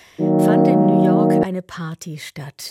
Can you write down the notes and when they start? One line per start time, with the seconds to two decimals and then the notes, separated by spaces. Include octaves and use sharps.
0.18 D#3 F#3 A#3